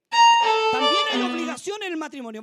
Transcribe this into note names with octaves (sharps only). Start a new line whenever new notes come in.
A#5
A4
D5
B3